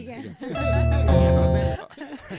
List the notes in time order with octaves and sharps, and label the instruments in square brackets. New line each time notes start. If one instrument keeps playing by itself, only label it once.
[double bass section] D#2 A#2 [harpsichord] E5
[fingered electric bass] F2 F3 [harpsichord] C3